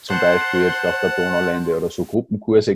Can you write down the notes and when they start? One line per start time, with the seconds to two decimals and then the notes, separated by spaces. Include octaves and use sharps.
0.10 C5 F#5 A5 F#6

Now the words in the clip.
zum Beispiel jetzt auf der Donaulände oder so Gruppenkurse